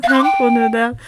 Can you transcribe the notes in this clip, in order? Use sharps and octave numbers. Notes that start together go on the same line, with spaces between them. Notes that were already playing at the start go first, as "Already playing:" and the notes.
F5
F#6
C6
D6
G5